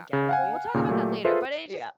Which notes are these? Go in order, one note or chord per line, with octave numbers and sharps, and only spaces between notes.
C#3
F5 F#5 G#5
D#2 A#2 C#3
A#2 F#3 A3 G4
F4 G#4 A4 B4 C5 E5